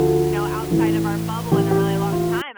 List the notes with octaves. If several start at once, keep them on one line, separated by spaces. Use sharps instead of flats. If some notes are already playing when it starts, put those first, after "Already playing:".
Already playing: D2 D3 F3 F4
A1 A2 E3
A1 A2 E3 G4
G4
F4